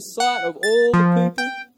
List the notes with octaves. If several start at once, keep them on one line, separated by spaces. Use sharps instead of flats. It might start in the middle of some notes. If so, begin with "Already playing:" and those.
F#5
A6
F3
G5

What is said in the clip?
sight of all the people,